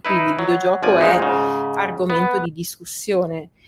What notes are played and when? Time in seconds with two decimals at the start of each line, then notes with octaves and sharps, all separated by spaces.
0.05 D#4 E4 B4
0.39 F#3
0.83 G#1 F3 D5 G#5
1.01 A#1 A#2 G#3 D#4
1.20 G#2 C#3
2.10 B3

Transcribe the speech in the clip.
Quindi il videogioco è argomento di discussione